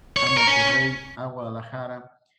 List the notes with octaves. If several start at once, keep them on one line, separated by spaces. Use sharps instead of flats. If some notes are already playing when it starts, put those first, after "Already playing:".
C#5
C#5
A#4
C#4